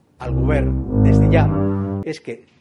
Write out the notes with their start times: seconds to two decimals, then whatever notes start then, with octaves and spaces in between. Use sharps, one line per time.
0.20 C2
0.85 G#1
1.45 G2